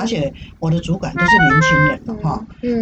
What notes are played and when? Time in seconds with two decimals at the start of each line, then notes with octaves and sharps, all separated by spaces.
1.17 F4
1.28 A#5
1.39 F#5
1.50 A4
1.61 C5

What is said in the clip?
而且我的主管都是年轻人哦哈、嗯。